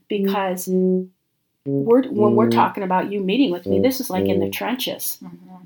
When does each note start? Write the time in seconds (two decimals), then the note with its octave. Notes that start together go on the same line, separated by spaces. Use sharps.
0.17 G3
0.68 F#3
1.66 C#3
2.16 A#2
3.66 G2
4.16 G2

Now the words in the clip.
because we're, when we're talking about you meeting with me, this is like in the trenches. Mhm.